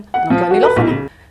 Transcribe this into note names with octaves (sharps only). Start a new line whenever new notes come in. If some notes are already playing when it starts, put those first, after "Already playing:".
F#5
F3
F#4
B4
B1
C#3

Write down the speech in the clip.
אני אומרת לו, אני לא חונה.